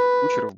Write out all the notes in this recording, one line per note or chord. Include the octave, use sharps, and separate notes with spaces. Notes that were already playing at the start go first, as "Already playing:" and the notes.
Already playing: B4